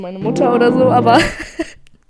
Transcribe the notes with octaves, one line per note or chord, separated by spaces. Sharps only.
D#3 G3 C4
F4 F#4
A#3 C#4 D#4
E3 F3 G3 A3 B3 D4
A#2
E4 D5